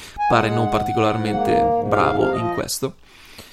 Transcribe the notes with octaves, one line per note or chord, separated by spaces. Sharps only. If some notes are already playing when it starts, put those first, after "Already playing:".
G#5
G#3 F#5
G#2
G#2
G#2
G#2
A#3
G#2
G#2
C3 F5
C3
F5
F3 D#5